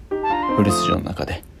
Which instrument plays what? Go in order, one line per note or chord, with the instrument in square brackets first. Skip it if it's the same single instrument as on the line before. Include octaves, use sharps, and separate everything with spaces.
[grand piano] D#4 G4
[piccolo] A5
[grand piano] D4 F4 [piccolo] A#5
[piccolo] C6
[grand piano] C4 D#4
[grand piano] F3 A3 [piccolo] D#6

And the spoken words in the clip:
フル出場の中で。